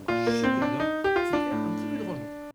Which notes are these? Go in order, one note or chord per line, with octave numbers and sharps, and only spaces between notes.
A#2 F4
A#3
C4
D4
D#4
G4
F4
D4
A2